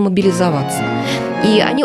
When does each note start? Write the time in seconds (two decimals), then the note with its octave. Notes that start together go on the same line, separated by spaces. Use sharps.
0.19 A#2 F3 C4 D#4
0.47 C#3 F3 G#3 F#5
0.76 A#2 G#3 C#4 F5
1.04 C3 F#3 A#3 C#5
1.33 F3 A#3 D#4 G#5